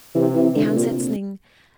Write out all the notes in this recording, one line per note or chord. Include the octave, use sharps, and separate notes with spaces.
C3 E3
E3
C3
D3
A#2